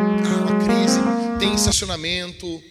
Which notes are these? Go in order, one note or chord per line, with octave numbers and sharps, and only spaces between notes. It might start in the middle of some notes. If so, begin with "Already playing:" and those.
Already playing: F#3 G#3
F#3
G#3
A#3
C4
A#3
G#3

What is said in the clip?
ah, uma crise. Tem estacionamento.